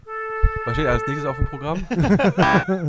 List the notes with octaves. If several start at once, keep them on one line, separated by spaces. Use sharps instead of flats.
A4
C#2 E4 G4 D5 G5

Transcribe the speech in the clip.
Was steht als nächstes auf dem Programm?